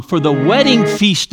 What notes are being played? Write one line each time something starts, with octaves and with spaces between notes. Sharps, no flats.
D#3 A3 D#4 G#4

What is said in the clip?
for the wedding feast